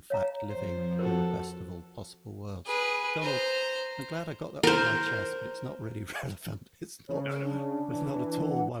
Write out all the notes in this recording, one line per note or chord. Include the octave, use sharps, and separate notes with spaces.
C#5 F5 A#5
F2 F3 C5
F#4 A4 A#4 C5
G#4 B4
C5 A#5
A#4 C5
C#3 C#5
D4
E3
F#5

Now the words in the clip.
fact living in the best of all possible worlds. Donald, I'm glad I got that off my chest, but it's not really relevant. It's not. No, no. It's not at all why